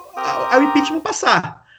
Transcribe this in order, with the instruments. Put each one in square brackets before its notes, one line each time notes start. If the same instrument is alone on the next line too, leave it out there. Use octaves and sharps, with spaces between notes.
[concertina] C4 G4 A#4 G5 A#5 D#6